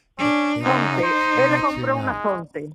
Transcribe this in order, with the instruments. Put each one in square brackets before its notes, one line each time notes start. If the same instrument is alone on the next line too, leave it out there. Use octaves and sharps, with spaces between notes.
[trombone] C#4 [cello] D4
[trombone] F#2 [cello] D#4
[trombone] C5
G#3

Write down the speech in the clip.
Eh, era una Él le compró china- una Sonte.